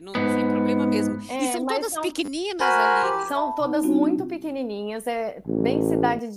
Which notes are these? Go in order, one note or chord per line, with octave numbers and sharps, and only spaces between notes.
G#2 B3
F#4 A#4 C5 G#5 B5
G4
E5 A5 B5
C3 D#4
G3 C4 D4 D#4 F4 F#4
A1